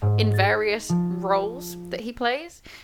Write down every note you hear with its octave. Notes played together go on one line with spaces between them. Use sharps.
G#2
A6
F3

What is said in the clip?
in various roles that he plays.